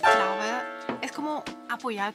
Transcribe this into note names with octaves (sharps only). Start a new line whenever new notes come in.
A4 C#5 E5 F5 G5 A5